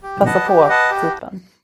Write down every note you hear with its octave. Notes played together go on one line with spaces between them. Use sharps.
G4
B4 D#5 F#5 A5
G4
B4 D#5 F#5 A5
G4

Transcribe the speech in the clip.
Passa på typen.